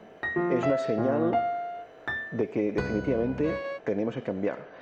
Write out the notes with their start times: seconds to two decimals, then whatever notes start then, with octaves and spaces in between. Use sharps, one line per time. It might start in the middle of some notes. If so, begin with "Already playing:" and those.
0.23 A#6
0.36 F3
0.63 E5
0.98 A#2
1.33 F5
2.08 A6
2.78 C2 F#2 C#3 B4
3.45 C#5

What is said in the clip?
Es una señal de que definitivamente tenemos que cambiar.